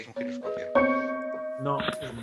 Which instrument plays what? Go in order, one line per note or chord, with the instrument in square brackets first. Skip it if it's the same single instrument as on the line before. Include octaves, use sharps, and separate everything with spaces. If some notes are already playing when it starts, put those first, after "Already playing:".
[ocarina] B3 [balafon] C#5
[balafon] G#4 B4 [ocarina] D#5
[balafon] B3 C4 C5 [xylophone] C#5 [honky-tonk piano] C#6 G6 C#7